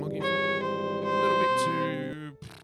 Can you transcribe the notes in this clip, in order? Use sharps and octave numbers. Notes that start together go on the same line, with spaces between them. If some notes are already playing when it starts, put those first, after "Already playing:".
Already playing: G#1 G#2 E3 G3
C#5
C5
C5
B2 G3 C4